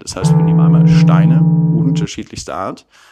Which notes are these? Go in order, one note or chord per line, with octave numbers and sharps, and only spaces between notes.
D2 D3 E3